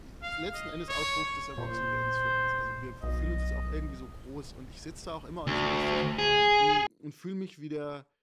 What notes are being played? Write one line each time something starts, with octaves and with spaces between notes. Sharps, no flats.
F5
D#5
C#5
A#2 C5
B1 D#5
D2
G#4